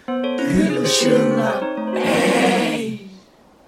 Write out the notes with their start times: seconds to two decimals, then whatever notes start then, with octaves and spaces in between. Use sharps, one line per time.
0.08 B3 C5
0.23 A4 C#5
0.39 E4
0.54 E4
0.70 G#4
0.84 G4 C5
1.00 G4 B4
1.15 A4 C5
1.31 C4 C5
1.47 C4 C#5
1.62 D#4 C#5
1.77 A3 C#5
1.87 C5
1.93 F#4 B4
2.08 C4 C5
2.23 F4
2.40 C4
2.54 D#4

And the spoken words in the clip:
Gül ışığınla ey.